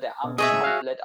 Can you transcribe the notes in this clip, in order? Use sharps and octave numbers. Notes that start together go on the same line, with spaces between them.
B2
B2 G#4 C#5 D#5 E5
C#2 A2
F#4 F5